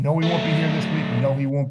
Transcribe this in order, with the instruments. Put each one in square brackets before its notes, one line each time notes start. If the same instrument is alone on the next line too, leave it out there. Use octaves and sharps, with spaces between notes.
[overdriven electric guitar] F#3 A3